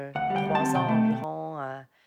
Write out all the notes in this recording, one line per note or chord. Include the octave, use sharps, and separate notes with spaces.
D2 F#5
G3
G5
D2
C4 A5
B2 G5
A3